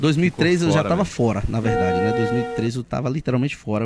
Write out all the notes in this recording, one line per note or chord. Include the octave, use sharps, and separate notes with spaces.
B3 A#4 F#5